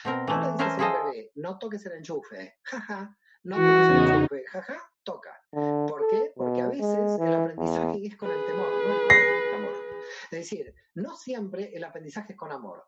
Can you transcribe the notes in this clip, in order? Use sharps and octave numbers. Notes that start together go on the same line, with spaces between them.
B2 C4 A#4
E3 A3 E4
C#4 E4 A#4 C5 G#5 A5
E4 F4 G#4 A4 C5 D#5
E3 F#4
E2 C#3 D#4
D3
A4
B2
G#3
E3
E2
G#4 B4
A#6 C7